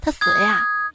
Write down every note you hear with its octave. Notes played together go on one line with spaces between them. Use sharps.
D#6 G#6